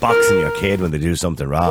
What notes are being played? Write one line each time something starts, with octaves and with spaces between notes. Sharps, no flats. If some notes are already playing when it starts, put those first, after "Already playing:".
A#4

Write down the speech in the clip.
boxing your kid when they do something wrong.